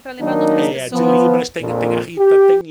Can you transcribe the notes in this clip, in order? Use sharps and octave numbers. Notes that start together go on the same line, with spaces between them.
D#3 F#3 A#3 D4 D#4
F3 B3
A#1 F2 A#2
G4